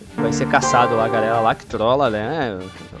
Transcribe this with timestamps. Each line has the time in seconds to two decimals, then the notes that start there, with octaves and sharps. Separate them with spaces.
0.18 D3 A#3
0.62 G4 C5